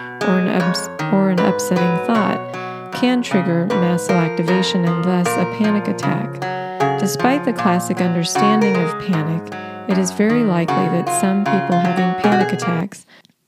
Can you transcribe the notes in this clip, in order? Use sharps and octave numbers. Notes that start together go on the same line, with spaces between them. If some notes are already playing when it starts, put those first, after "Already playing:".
Already playing: B2
G#3
F2 C#5
D#3
G#2 B4
F#3 B4
B2 C#5
F#3
F2
C#3
G#2 B4
F3 A#4
F2 A#4
F3
A#2 A#4
F3
C#3
F#3
C#3 G#4
F3
A#2
F#3
C#3 F#4
A#4
G#3
G#2
F#3
F#2
D#3
C#3 F#4
F#3 F4
C#3 F4
F4
F#3
F#4
B2 G#4
F#4
G#4
A#3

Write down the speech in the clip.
or an, ups- or an upsetting thought, can trigger mast cell activation and thus a panic attack. Despite the classic understanding of panic, it is very likely that some people having panic attacks